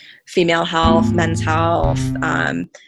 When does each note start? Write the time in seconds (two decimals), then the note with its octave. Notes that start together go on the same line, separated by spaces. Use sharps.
0.83 E2 G#2 A3 B3 F4
1.83 C3